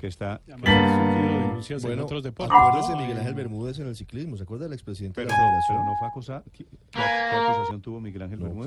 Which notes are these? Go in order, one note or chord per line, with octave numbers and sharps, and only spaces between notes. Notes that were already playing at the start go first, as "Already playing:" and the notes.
G2 A#3 B3 A6 B6 F#7
F#5 B5 C6 D6
G#5
A#3 B4 G#5
A#4